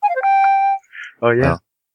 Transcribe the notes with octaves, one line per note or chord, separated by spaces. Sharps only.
G#5
F5
C5
G5